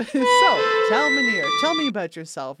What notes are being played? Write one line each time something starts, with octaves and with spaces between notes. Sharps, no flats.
B4 B5
A4 C5
B6
D6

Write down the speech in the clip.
so, Tal Minear, tell me about yourself.